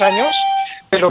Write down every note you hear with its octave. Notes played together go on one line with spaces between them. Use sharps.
G#5
A#5
G5